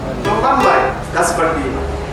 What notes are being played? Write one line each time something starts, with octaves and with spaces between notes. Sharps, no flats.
E4
G4 C5